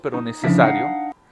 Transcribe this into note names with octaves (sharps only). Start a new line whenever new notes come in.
D#4
C#3 E3 F3 D4 E5
D4 D#4 F5 F#5 A#5